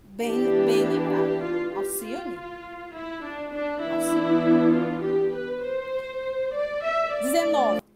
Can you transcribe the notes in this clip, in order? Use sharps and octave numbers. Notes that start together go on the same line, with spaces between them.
E3 B3 D4 G4
G4
F4
G4
F4
E4
D4
D4
E3 B3 D4 E4
F4
G4
B4
C5
D5
E5
D5
F3 A3 D4